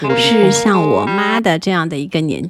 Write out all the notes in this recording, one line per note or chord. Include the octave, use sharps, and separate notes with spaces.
G#3
A#3
G#3
G3